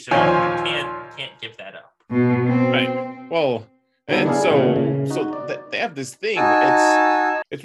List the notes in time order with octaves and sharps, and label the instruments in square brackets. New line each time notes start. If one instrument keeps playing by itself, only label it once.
[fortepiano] D#2 A#2 F3 F4 C#5 G#5
[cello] B2
C4
[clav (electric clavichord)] D3 D#3 F#3 G3 B3 A4
D4 E4 G#4 D5 F5 G#5
A#2 C#3 E3 A3
C#3
D#4 F#4
D5
[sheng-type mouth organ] D#4 F#4 G#5 A5 E6